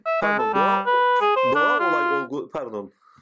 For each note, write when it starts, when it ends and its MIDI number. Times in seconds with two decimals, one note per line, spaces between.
0.06 0.20 76
0.22 0.38 56
0.38 0.51 69
0.54 0.80 55
0.86 1.18 71
1.21 1.32 68
1.37 1.52 72
1.55 1.76 62
1.80 2.21 65